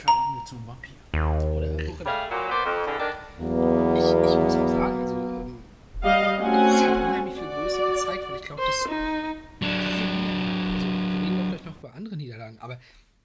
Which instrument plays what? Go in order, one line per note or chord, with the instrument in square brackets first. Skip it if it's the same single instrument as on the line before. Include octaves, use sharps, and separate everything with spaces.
[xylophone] A#5
[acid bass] D#2
[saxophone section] G3 A3 G#4 F5
A#2 F#3
A#3 B3 C5 D5
F2
E2 D3
D#3 D4
[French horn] E2 [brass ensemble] F#3 A#3 B3
[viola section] G3 D#5 F5
A3 C4 C#4 F#4 F#5 G#5
F#4 D5
[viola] C5
D#4
[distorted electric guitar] F#3 D4